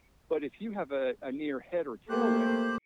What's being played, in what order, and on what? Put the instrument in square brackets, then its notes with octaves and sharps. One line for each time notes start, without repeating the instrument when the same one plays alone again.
[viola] A3 A#3 [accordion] G4 C5 F#6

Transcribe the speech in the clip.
But if you have a, a near head or tailwind